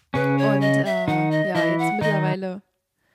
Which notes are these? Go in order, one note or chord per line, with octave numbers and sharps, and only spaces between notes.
C#3 C#4 B4
C#5
D#5
E5
D#3 D#4 F#5
D#5
E3 E4 D#5
F#5
D#3 D#4 D#5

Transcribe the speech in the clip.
und äh, ja, jetzt mittlerweile